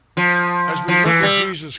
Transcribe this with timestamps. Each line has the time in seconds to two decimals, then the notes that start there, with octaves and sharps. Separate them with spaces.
0.17 F3
0.88 F3
1.05 E3
1.23 G3